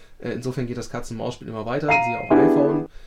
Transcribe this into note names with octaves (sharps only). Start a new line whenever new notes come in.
F5 A#5 C7 D#7
B3 D4 E4 G4 G#4 B4